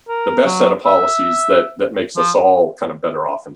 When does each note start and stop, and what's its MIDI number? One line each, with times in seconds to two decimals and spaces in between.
0.08 0.42 70
0.45 0.70 54
0.86 1.72 76
2.18 2.30 53